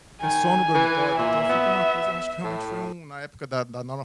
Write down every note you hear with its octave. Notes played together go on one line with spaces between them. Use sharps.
D#3 G#5
E3
A#2 E5
B3
A2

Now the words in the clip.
que é só no dormitório. Então fica uma coisa, eu acho que realmente foi um, na época da, da norma